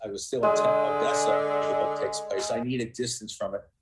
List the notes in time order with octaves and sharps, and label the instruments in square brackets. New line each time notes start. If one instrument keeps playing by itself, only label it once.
[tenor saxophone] D3 [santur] G#3